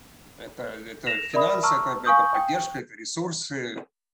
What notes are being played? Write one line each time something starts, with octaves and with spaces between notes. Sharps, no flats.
A#6 E7 F7
A#4 D5 E5 B5 D#6
A5 A#5 C#6 E6 F6
F5 G#5 C#6 D#6 G6
G5